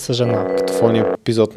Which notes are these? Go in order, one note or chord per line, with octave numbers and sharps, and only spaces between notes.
F#2 B4
B4
A4